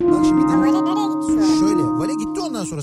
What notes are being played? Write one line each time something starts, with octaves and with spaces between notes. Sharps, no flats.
F4
D#4
D#4
C#4
D#4
D#4
D#4
F4